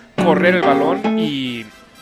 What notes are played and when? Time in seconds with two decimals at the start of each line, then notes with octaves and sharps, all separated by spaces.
0.18 A#2 F#3 D4
0.63 F#2 B2 F#3 A#3 C#4 G4
1.04 A3 A4 G#5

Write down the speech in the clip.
correr el balón y